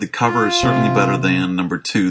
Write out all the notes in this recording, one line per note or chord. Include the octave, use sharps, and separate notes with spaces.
F4
C3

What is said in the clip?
The cover is certainly better than number two.